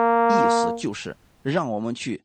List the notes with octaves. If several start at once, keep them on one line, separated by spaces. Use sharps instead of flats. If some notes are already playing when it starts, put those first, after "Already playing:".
Already playing: A#3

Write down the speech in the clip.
意思就是让我们去